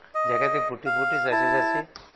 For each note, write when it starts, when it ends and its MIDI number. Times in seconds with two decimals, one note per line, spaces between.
0.15 0.68 75
0.86 1.27 77
1.32 1.79 64
1.32 1.79 81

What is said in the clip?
జగతి పుట్టి పుట్టి చచ్చి చచ్చి